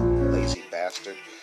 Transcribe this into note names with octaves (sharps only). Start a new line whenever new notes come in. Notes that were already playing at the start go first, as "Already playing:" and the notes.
Already playing: A#1
C#4